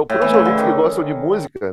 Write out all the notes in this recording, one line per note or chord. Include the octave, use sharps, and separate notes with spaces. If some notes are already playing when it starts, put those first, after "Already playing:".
A2
E3
C#3
D3
D#3